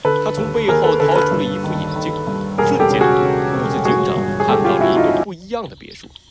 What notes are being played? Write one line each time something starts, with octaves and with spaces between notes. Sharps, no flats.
D3 A4 B4
D#2
D#2 G#4 A#4
A4 B4
D3 A4 B4
A4 B4
G2
D#3
D#3
G2
E1 G#4 A#4
G4 A4
C#3
F#4 G#4
C#3
E1
G1 F#4 G#4
G2
G#4
G1 G4 A4
F4 G4
G1 E4 F#4
D#4 F4